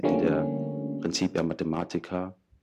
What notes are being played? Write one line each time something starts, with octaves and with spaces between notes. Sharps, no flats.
D3 F3 G3 A3 A#3 C#4